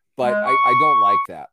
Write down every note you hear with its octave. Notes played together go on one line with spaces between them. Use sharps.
G#3
C#6